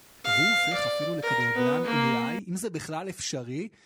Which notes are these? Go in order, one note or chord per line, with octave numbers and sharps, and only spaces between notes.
F5
D5
A#4
B3
A#3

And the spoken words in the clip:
והוא הופך אפילו לכדורגלן, אולי, אם זה בכלל אפשרי,